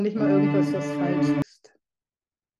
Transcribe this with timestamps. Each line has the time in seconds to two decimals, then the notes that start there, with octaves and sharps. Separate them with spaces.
0.19 D3 D4
0.75 D3 D4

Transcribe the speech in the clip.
nicht mal irgendwas, was falsch ist.